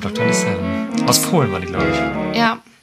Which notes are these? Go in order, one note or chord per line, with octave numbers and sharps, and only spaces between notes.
E3 F#3 G#3 A3 A4 B4
A3 C#4
D#3 A#3 C4
G4
D2 E3 C4 E4 G#4 F5
D#3 F#3 A3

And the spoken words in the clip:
Block 27. Aus Polen waren die, glaube ich. Ja.